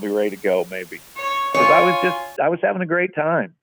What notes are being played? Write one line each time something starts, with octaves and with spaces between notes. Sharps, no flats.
C#5
F4 C#5 G#5